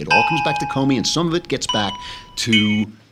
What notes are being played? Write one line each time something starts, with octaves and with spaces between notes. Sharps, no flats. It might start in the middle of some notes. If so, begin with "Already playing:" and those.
G#5 A5 B5 G6
B5
B6 C#7 D#7 F#7 G7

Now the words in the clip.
It all comes back to Comey, and some of it gets back to